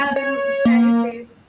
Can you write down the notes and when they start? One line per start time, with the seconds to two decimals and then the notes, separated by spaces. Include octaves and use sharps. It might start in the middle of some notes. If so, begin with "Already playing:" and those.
0.16 C#5
0.65 A#3